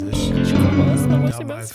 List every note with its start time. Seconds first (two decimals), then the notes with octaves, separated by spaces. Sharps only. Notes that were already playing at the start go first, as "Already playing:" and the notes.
Already playing: D4
0.12 F1
0.33 F2
0.55 F#2 C#4
0.63 D4
0.72 C#3 C#4
0.87 B3
0.98 C#3
1.10 B3